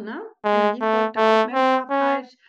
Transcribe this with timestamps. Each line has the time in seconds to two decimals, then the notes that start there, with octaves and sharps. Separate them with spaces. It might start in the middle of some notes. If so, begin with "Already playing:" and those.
0.44 G#3
0.81 A3
1.17 A3
1.54 C4
1.90 C#4